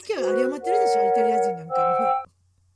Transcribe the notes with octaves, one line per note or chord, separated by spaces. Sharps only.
F#4 B4 C5
A#4 C#5 F#5
C5 F#5 G5 E6